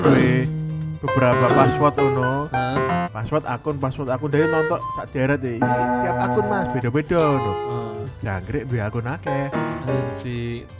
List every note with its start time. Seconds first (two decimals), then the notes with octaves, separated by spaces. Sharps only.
0.18 D#3
1.08 C5
1.32 C3
1.50 F#4
1.98 G#4
2.23 F#6
2.54 G5
2.76 C3
2.89 F2
4.37 A#4
4.80 C6
5.62 B2
7.19 F4 G#4
9.26 C5 G#5
9.52 A#2 D#3 E3
9.87 G3 G#3 C#4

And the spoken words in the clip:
duwe beberapa password ono. Heeh. Password akun, password akun dari nonton sak deret ya. Iki tiap akun Mas beda-beda no. Heeh. Jangkrik duwe akun akeh. Anji.